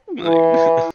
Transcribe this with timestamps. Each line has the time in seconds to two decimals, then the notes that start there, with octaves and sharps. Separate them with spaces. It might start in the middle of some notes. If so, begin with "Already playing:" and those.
0.24 E3